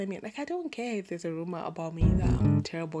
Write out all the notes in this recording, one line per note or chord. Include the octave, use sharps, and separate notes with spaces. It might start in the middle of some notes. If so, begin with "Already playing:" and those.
G#1 D#2 A2 F#3
F1 A#1 F2 B2
G#2 D3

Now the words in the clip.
I mean. Like, I don't care if there's a rumor about me that I'm terrible